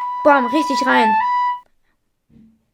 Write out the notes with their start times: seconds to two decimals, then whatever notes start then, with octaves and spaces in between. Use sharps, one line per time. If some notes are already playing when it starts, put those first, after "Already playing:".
Already playing: B5
0.92 A5
1.21 B5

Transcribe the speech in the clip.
Bam, richtig rein.